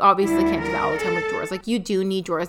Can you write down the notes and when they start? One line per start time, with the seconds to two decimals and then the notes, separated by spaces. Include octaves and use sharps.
0.20 D2 D3 G3 E4
0.58 A#4
0.96 A4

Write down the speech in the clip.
obviously can't do that all the time with drawers. Like you do need drawers.